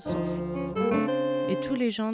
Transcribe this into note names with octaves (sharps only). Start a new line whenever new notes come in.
D2 F3 D#4
C#4
G3 A#3 A4
C#3 A3 C4 D4
C5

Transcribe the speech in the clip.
son fils. Et tous les gens